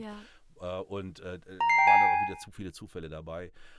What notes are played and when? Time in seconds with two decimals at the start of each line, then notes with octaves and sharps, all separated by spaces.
1.61 A#5
1.69 C7
1.78 G5
1.87 G#5